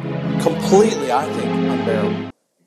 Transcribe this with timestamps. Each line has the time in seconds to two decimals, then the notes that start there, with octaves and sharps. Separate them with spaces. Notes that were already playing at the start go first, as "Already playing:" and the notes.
Already playing: F2 C#3 E3 G#3
0.18 B4
0.50 A#4
0.81 A4
1.13 G#2 F3 A3 C4 G#4